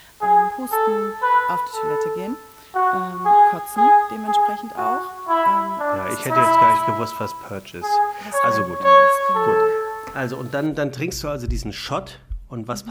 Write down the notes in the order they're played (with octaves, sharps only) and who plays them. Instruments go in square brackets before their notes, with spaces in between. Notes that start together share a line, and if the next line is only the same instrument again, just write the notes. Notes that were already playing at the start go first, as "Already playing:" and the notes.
[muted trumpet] G#4
A4
B4
A4
F#4
G#4
G#4
G#4
F#4
E4
D4
E4
G#4
C#5
C#5
A4